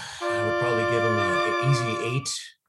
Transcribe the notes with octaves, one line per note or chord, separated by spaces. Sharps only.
F4 D5 D6